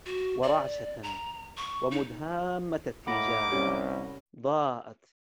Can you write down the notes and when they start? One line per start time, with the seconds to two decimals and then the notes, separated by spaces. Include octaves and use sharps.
0.06 F#4
0.43 D5
1.03 A#5
1.57 C#6
1.91 D#4
3.07 A2 A#3 D#4 F#5 B5 D6 A#6
3.51 C2 G3 C#4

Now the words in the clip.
ورعشة ومدهامة التيجان. ضاءت